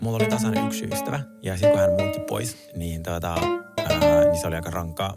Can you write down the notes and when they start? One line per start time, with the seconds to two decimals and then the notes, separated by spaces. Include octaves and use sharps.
0.20 A3
0.32 A3
0.56 C#4
0.91 C#4
1.63 D4
1.99 D#4
3.36 E4
3.42 F4
3.78 E4
3.90 D#4
4.01 D4